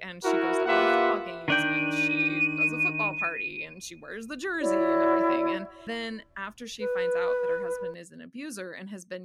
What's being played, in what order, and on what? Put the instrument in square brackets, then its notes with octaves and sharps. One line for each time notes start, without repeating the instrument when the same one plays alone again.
[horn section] E4 F#4 A#4
A#3 F4 G4 B4 E5 F#5
[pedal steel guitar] D#3 D4 G5 [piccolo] D#7
[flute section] E4 F#4 C#5 D5
[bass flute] B4